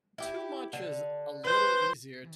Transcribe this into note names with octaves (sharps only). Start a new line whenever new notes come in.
E4 G4
D3
B4 C5